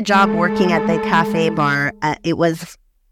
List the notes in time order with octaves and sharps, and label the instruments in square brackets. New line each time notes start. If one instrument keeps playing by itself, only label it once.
[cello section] G#3 A4